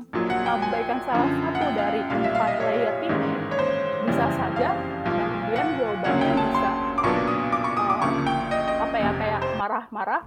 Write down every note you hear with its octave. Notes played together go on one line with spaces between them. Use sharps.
A#1 A#2 F#3
F#5
G5
G#5
F#2 D3 F3
F#5
G5
F5
B1 A#2 G3 F5
E5
F5
D#5
C#5
A1 G#2 D#3 G#3 C#4
C#5
C5
F#1 F2 C#3 E3 G3
F5
B1 A#2 F3
F#5
D2 C#3 F#3 A#3 C#4 F#5
G5
A5
C6
D6
B1 A#2 F#3 B3 D4 C#6
D#6
D6
C#6
D#6
D6
D2 C#3 F3 A#3 C#6
G5
D#5
D#5
F1 F2 C3
C5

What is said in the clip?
mengabaikan salah satu dari empat layer ini bisa saja Bang Bian jawabannya bisa eh, apa ya kayak marah-marah